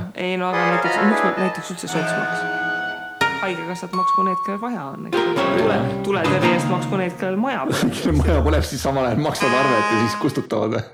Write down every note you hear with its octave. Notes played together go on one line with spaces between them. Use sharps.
G#4 B4 D5 F#5 C6 D#6
G#4 A#4 C5 C#5 F5
F4 F#4 D#5 A#5 B5 F6
F#4 A4 B4 C#5
D4 E4 G#4 B4
D#5 A5
E2 G#2 F3 F#5
A#4
C#6
F4 G4 G#4 A#4
C2 G3 C#4 C#5 E5
B1 C#3 D4 B4 D#5 A5
C#2 D#3 A#3 A#4 A5 A#5
D#2
G#3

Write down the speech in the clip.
ei no aga näiteks, no miks meil näiteks üldse sotsmaks? Haigekassat maksku need, kellel vaja on, eks ju. tule, tuletõrje eest maksku need, kellel maja põleb kellel maja põleb, siis samal ajal maksavad arvet ja siis kustutavad.